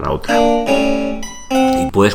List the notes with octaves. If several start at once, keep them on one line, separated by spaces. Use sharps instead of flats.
A#3 D4
A2 G3 C#4
B5
C4 F#5